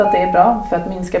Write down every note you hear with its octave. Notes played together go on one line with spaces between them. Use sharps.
G#5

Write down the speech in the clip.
att det är bra för att minska